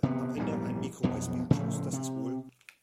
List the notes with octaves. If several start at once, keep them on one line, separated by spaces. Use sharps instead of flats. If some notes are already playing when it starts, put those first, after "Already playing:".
C3 B3
A#1 E2 G#2 G3
B1 F2 B2 B3
A2 C#3 F3 A3
C3